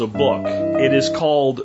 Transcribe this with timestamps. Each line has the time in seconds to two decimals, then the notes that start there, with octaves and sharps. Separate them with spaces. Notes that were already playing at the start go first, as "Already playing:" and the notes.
0.14 G2 E5
0.45 D#5
0.59 E3
0.75 D#5